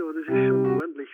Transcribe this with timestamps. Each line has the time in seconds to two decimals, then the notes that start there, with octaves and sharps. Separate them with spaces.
0.28 C3 G3
0.64 F#4